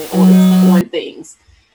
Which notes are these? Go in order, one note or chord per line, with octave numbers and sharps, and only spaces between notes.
F#3
D#4
F#3